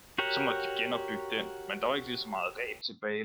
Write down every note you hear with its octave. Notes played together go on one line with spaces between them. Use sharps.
F#4 G4 A#4 C#5 F#5